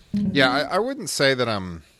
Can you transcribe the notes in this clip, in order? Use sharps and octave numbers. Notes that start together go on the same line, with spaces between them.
G#3
F#3
C#4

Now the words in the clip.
yeah, I, I wouldn't say that I'm